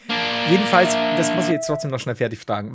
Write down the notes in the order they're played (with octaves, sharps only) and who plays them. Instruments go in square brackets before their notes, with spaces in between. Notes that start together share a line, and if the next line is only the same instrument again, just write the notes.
[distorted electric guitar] A#3 D4
[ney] E5